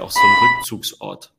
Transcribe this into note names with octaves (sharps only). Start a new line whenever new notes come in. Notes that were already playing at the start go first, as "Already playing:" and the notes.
B5